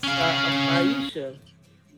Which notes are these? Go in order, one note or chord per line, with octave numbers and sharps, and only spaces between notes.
C#4 F5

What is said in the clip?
a, a Isha